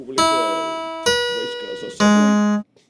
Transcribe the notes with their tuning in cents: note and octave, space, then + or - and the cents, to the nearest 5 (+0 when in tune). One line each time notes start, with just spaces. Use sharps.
E4 -20
B4 -35
G#3 +5